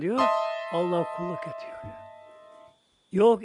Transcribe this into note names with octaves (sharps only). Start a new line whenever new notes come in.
D#5 E5 A5 C6 D#6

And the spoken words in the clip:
diyor, Allah kulluk et diyor. Yok